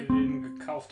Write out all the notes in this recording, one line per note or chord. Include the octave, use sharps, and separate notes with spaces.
C4